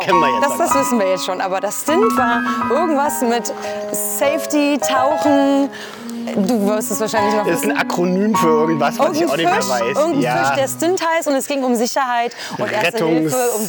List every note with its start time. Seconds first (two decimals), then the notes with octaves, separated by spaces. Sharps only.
0.12 B3 A#5 C#6
0.70 C#4 B5 D#6
1.87 B3 B5 D#6
2.02 C#6 E6
2.17 E6 G#6
2.32 D#6 G6
2.46 A#3 C#6 E6
2.61 B5 D#6
2.76 B5 D#6
3.05 G#3 G5 A#5
3.64 D#5 G5
4.23 C#5 E5
4.82 D#5 G5
4.96 E5 G#5
5.11 E5 G#5
5.25 E5 G#5
5.41 G#3
5.99 A#3
6.58 B3
6.87 C#4
7.16 C#4 G#5 B5
7.76 B3
8.34 A#3 A#5 C#6
8.93 G#3
9.51 G3 B5 D#6
9.81 B5 D#6
10.10 D#3
10.39 B2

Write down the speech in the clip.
kennen wir jetzt das, das wissen wir jetzt schon. Aber das Stint war irgendwas mit Safety, Tauchen. Du wirst es wahrscheinlich noch ist wissen. ein Akronym für irgendwas, was ich auch nicht mehr Fisch, weiß. irgendein Fisch, der Stint heißt und es ging um Sicherheit und Erste Rettungs- Hilfe und